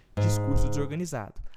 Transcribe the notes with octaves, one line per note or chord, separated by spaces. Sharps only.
G#2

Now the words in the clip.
discurso desorganizado.